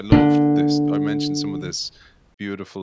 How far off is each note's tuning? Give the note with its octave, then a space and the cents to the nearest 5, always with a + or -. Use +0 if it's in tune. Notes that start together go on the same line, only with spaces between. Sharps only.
D3 +0 A#3 +35